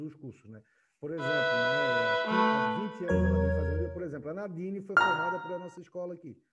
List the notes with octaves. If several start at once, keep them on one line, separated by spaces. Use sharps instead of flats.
B4 E5
A3 B4
E2 F#3 A#4 C#5 G#6
A#5 F6